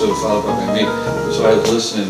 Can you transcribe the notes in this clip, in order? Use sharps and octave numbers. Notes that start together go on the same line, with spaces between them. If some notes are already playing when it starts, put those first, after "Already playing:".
Already playing: C#2 C#3 E3 G#3 A#5
B5
A#5
A#2 A#3 G#5
D#5
B4
A#4
C#2 C#3 E3 A#4
A#4
G#4
A#4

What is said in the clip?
to the Father but by me so I was listening